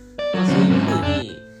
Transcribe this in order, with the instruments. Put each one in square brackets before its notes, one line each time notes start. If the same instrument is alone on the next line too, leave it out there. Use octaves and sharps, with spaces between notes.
[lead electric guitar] D5
F#3
[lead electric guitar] D2 C3 [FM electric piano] F#3 C4 C#4
[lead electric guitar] G#2 C3
[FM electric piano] G#5 E6
[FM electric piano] F2 [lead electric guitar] D4